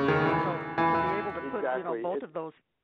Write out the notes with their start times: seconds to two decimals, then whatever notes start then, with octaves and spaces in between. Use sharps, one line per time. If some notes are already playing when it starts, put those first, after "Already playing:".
Already playing: C#3
0.08 D#3
0.26 E3
0.78 E3
0.95 E3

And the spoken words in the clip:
So to be able to put exactly. you know both it, of those